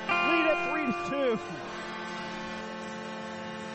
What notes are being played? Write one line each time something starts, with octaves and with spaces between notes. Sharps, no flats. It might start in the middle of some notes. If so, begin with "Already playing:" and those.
F4 G4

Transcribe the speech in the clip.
Lead at 3 to 2.